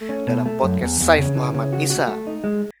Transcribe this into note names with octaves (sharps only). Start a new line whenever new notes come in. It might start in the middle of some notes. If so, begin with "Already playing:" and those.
Already playing: A3
C#4
B2
A3
F#2
E2
E2
C#3
E3
C#3
F#4
F#4
A3
D#4
G#3